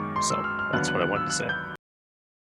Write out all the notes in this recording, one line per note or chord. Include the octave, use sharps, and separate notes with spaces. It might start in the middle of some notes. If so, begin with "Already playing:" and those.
Already playing: F#2 D#3 G#3 B3 D#4 C#6 D6
C6
E6
F6
F6
D#2 D3 F#3 B3 F#6
F#6
F#6
E6
F#6
G6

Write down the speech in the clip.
So that's what I wanted to say.